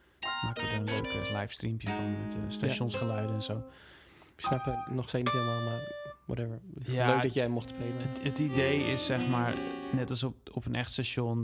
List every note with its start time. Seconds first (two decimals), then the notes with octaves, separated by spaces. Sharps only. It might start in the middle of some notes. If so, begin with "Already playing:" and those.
0.23 G5 A#5 C6 F6
0.57 A#3 D#5 A#5
0.88 C4 A#4 C#5 A5 B5
1.05 D5
1.86 G#3 D#4 F#4
2.94 C4
4.44 G5 D#6
5.26 D5
7.62 C4
8.50 F2 F3 G4
8.80 D4 D#4
9.13 F3 B3
9.45 C#4 F#4 G4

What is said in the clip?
maken we er een leuke livestreampje van... met eh, stationsgeluiden en zo. Ik snap het nog steeds niet helemaal, maar whatever. Ja, Leuk dat jij mocht spelen. Het, het idee is zeg maar, net als op, op een echt station...